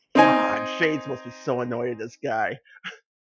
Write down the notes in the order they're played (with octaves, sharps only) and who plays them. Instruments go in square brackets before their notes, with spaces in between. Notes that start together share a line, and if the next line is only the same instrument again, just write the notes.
[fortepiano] C4 D#4 G#5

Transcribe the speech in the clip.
god, Shades must be so annoyed at this guy.